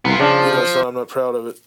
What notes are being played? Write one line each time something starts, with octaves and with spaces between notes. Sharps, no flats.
C2 B3 F4
C#3 F3 D4